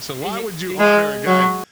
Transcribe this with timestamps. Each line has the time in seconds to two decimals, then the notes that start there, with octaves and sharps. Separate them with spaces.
0.80 G#3
1.27 F#3